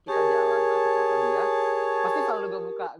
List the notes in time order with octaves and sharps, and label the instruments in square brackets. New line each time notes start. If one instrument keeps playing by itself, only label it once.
[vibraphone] G4 A#4 [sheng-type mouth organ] G#4 C#5 A5